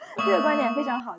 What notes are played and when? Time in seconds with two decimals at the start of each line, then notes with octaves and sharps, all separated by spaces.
0.19 A3 A#3 E5 C#6 D#6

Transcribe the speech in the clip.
这个观点非常好。